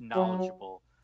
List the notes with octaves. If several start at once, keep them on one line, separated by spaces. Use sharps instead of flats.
F#3